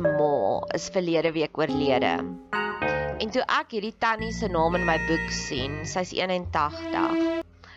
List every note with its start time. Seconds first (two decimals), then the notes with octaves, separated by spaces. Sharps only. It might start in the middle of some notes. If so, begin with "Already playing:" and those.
0.05 D5
1.69 C4 G#4
2.53 G#3 F#4 A#5 F#6
2.82 D2 D#4 D#5
4.19 A#1 B6
4.72 A#4 A#6 D#7 E7
5.15 B6
5.57 G1 D#4
6.64 E4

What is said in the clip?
ma is verlede week oorlede. En toe ek hierdie tannie se naam in my boek sien, sy's 81.